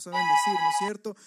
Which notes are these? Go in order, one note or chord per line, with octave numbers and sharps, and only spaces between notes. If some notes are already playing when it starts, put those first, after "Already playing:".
G#5 B5